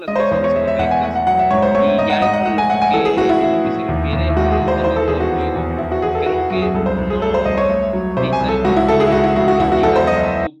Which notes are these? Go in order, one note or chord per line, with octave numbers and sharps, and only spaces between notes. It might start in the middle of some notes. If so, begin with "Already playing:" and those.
G#3 D#5
C5
C#5
E2 C5
C#5
G#3 E5
E5
E2 F#5
G#5
A3 F#5
F#5
F#3 F#5
E5
G#2 C#5
C5
A3 C#5
G#2 D#5
F#5
G#2 D#5
F#5
A3 F#5
G#5
A3 F#5
G#5
E3 A4
G#4
A2 F#4
E4
E3
A2
D#2
D#2
E4
G#3 F#4
G#4
D#2
C5
E3 C5
A4
E2 G#4
F#4
E3
E2
E3 E4
F#4
E3 G#4
A4
E3 F#4
E4
F#2 F#4
G#4
C2 A4
C5
C2
G#4
A3 A4
C5
C2 D#5
C#5
A3
F#3
C3 C5
G#5
C2
A4
C#2 F#4
E4
C#3 A4
G#4
E4
C#2 F#4
E4
C#2 F#4
F#4
E2 E4
F#4
E2 A4
C5
F#3 D#5
E5